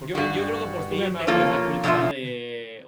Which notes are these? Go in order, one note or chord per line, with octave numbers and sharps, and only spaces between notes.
G2 F#4
F3 A#3 F4 A4 C#5
B2 D3 F3 F4 E5